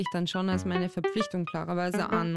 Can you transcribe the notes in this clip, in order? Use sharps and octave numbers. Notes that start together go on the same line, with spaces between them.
B5
F#6
F#2
F#4
G4
D5
D#6
G#3
A3